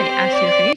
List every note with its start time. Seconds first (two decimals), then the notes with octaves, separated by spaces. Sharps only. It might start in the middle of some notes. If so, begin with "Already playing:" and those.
Already playing: C4 G4 C5
0.35 D5